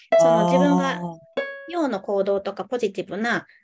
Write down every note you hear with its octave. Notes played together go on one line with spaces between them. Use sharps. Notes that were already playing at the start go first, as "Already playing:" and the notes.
E5
C#5